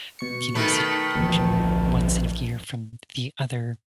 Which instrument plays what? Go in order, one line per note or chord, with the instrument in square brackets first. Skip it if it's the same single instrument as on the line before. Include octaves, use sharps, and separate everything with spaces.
[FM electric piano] B2 C#6 C#7
[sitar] D#3 A3 B4
[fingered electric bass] D1 E3 F3 [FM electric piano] A#1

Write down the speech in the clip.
you know, a situation where one set of gear from the other